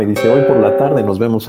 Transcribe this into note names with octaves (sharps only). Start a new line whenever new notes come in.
C4 G4 C#5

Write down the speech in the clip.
Y dice, hoy por la tarde nos vemos